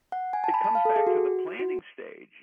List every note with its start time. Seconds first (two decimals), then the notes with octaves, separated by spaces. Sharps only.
0.12 F#5
0.33 G#5
0.44 A5
0.54 B5
0.64 A5
0.75 F5
0.85 A4
0.96 G#4
1.07 F#4
1.59 F#4